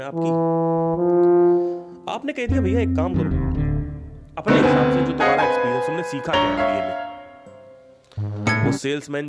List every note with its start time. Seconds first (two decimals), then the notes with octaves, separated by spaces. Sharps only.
0.13 E3
0.97 F3
2.49 F2 C4
3.14 F#2 D#3
3.31 E1 D#2 C3
3.55 D1 D3
4.48 D3 D#3 G3 A3 B3 C4
4.63 D2 B3 C4 G#5
5.20 G#4 C5 D#5 F5 F#5 G#5
5.38 B4 C5 G#5
6.33 A#1 C#5 A#5 F7 G7
6.57 C#5 E5 F5
8.17 G#2
8.47 A2 G#6 C#7
8.63 C#3 G3 C#4